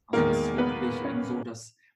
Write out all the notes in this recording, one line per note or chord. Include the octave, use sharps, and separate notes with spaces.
E2 D#3 G#3 A#3 A#4
B3 B4
C#4 C#5